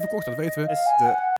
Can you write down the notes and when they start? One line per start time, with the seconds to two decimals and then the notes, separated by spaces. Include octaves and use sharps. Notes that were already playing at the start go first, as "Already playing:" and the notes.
Already playing: D#5
0.67 F5
0.86 G#5
1.06 F#5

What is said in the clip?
verkocht, dat weten we, Is, De,